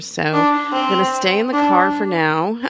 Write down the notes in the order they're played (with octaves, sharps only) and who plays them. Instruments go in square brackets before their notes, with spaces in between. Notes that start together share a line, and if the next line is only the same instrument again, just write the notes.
[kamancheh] D4
C4
D4